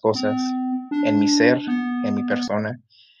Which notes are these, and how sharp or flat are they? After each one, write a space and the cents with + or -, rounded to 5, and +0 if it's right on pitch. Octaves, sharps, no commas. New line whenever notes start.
C4 -40
D4 -10
B3 -10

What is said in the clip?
cosas, en mi ser, en mi persona,